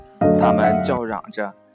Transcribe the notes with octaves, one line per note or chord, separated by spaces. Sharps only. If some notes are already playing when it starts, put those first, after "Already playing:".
F#2 D3 F#3 A3 D#5 F5
D#5 F5
E5 F#5